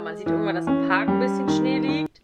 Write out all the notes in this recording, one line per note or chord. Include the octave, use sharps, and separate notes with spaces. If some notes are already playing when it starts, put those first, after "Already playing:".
Already playing: G#3
E3
C#4
G3
D#3
D#3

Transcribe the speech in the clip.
Man sieht irgendwann, dass im Park ein bisschen Schnee liegt.